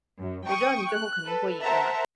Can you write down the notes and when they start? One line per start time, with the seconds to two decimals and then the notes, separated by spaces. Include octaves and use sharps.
0.18 F#2
0.48 G5 C#6 D#6
0.90 F#6
1.25 A4 B4
1.61 A#4 C5 E5 F#5 A5 A#5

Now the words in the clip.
我知道你最后肯定会赢的嘛，